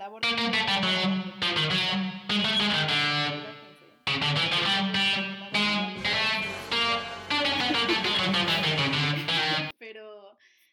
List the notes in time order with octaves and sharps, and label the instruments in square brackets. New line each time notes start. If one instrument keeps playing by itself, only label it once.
[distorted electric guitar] A#3
A#3
A3
G3
F#3
F3
D#3
F#3
G#3
A3
G#3
D#3
D3
C#3
D3
E3
F3
G3
G3
G#3
G#3
A3
A#3
D4
C#4
B3
A#3
A3
G#3
F#3
F3
E3
D#3
C#3
D3
E3
D#3